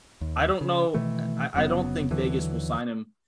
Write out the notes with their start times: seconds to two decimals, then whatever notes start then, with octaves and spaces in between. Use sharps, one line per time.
0.21 D#2
0.61 C#3
0.94 B2 D#3 E3 A3
1.54 F1 C#3 F#3 B3
2.10 D#2 D3 E3 F#3